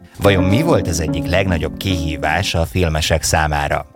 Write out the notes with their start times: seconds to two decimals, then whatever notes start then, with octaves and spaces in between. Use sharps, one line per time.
0.25 C#3 D4
0.38 C#4
0.50 D4
0.67 F#3 B3
1.08 D3 C#4
1.49 F#3 A#3 C#4
1.90 D3 C#4
2.32 F#3 A#3